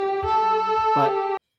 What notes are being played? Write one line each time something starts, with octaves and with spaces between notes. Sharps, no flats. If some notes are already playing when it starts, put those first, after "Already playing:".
Already playing: G4
A4
G4